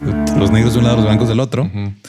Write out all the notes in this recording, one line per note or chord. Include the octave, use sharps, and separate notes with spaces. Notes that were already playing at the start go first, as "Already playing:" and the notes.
Already playing: D2 D3
A3
D#4
D2
D3
A3
D#4